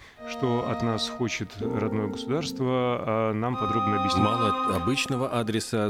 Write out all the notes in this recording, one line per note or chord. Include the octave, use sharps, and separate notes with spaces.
A#3 D#5
A#3 C4 G4 A4 A#4
F#3 C4
C4 D#6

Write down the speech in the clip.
что от нас хочет родное государство, а нам подробно объяснить. Мало обычного адреса,